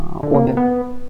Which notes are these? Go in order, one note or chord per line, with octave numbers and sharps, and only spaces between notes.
D3
A#3
C3
B3